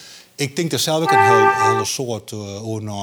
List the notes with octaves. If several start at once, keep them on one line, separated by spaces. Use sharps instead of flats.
G4 A5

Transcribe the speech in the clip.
ik denk dat zelf ook een hele, hele soort uh,